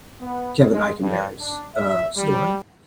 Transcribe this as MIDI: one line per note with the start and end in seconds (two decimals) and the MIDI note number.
0.20 0.53 59
0.71 0.91 56
1.02 1.24 43
1.38 1.65 62
1.74 2.07 76
2.16 2.57 55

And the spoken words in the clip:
Kevin Ikenberry's uh, story